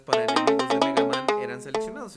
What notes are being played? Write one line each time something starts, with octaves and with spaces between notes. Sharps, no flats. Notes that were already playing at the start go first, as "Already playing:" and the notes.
A3
C#4
C4 D#4
A3 C#4
C4
A3 C#4
C#4 E4
A3 C#4
C4
G#3
A3